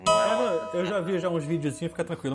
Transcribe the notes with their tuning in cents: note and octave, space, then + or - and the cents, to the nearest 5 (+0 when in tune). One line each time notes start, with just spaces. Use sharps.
D#5 +40 B5 +0